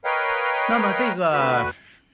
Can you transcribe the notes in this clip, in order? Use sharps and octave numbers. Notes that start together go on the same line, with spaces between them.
A#4 B4 C#5 D#5 F5 G5
D2 F#4 B4